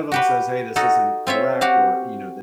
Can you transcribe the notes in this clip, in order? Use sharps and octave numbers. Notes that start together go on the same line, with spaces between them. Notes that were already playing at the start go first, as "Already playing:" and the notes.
F#4 G4 B4
D#4 F#4 A4
C4 F4 C#5 E5
F#4 G4 F5